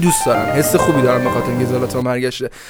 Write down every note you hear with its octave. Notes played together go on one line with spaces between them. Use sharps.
A5
G5
G2 D#3 G3 F5
D#5
A#2 A3 D#5
C5
C3 D#3 G3 C5
D5
F2 D#3 G3 C5
C5
G2 D#3 G3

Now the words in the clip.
دوست دارن. حس خوبی دارن به خاطر اینکه زلاتان برگشته.